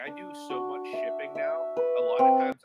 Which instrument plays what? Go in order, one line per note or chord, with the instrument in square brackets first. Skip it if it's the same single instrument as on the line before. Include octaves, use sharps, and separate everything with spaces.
[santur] D4
F#4
E5
E5
B4
C4